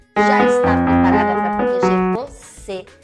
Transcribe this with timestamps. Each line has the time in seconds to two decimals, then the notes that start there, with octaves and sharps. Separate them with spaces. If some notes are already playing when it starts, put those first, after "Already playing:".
0.16 G#3
0.40 B3
0.63 F2
0.87 F2
1.12 G#3
1.34 G#3
1.59 B3
1.83 F#3